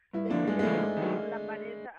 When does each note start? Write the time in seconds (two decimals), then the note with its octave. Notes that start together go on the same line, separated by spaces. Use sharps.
0.13 G2 E4
0.30 D3 F3 A#3 D4
0.47 G2 G#3
0.59 G#3
0.63 D3 F3 A3 A#3
0.80 G#2
0.97 D#3 F#3